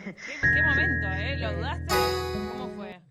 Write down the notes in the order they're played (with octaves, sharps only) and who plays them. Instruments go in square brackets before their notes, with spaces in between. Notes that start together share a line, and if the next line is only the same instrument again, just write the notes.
[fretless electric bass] E2 B2 D3 [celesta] G#6 A#6
[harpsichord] F#4 G#4 B4
[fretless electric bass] G#3